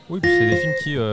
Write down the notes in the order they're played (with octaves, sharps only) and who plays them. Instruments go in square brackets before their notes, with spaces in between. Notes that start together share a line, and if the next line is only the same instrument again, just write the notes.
[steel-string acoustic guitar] F4 [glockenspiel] A#6
[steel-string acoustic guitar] C5